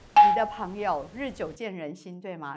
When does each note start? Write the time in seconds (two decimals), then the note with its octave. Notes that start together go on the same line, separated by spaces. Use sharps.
0.16 G#5